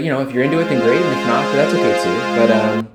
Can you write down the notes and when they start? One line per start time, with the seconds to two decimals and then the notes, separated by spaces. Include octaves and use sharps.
0.26 G#3 F4 C5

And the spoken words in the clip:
you know if you're into it then great and if not then that's okay too but um,